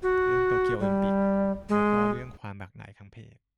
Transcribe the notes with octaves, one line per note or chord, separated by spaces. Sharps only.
F#4
G3
G#3